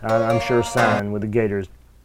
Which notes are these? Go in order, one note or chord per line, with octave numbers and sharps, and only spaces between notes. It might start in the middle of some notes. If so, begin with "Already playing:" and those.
C#4
A#3
A#2 F3 G#3 B3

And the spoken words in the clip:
I'm sure sign with the Gators